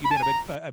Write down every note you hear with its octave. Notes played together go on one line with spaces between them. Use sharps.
B5
A5
G#5
A#5